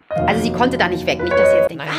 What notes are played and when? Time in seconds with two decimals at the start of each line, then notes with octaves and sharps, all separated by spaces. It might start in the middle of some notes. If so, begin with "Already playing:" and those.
0.11 D#5
0.16 F1 D#2 D#3 F#3 A#3 F5
1.19 B4
1.31 C#5
1.44 D#5